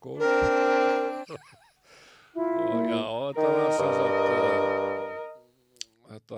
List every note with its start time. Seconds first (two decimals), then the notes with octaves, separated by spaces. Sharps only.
0.19 C4 D4 A#4
2.34 E4 F4 E5
2.71 A#2
3.37 D#3 A#4 D#5
3.78 G2